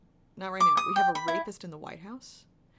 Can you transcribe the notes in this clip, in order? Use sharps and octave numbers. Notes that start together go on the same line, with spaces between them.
D6
D#6
G5
B5
E4